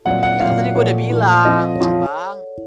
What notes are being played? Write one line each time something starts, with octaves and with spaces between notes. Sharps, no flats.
A#2 F#3 C4 F4 F#5
F#5
A#2 F#3 C4 F4 F5
A#2 F3 A3 C#5
A#2 F3 A3
F3 C4 F4 D#5
F3 C4 F4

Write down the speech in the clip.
ya kan tadi gue udah bilang Bambang